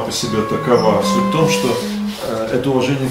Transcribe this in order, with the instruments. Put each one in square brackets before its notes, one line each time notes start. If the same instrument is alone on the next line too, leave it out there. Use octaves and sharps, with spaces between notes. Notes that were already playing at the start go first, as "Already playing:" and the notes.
[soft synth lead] D3 [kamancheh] C#5
[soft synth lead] D#3
F3
[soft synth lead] G3 [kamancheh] C5
[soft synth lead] G3 [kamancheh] B4
[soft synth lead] G#3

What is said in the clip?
по себе такова, а суть в том, что это уважение